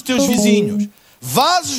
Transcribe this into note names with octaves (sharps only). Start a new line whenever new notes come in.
C#4
B3
G#3